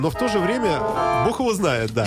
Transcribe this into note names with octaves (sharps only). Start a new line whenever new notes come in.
D#4 G#4 E5 A#5
E4 A#4 D#5
D4
C3 G#3 A3
E4 F4 A4 G5 D6 F6